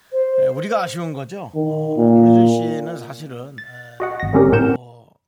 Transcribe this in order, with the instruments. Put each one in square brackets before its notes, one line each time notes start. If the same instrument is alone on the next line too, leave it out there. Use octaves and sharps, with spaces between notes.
[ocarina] C5
[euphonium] D#3
A#2
[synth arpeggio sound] A6
F#4 D#5 F#5
G#1 A#6
D3 G3 C4 C#4 G4 A#4
A2 C4 A#4 F#5 G6 E7